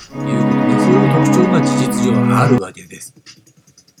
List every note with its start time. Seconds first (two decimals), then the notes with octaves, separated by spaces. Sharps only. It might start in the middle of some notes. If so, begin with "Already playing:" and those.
0.14 C#3 G#3 B3 D#4
1.94 B2 G#3 B3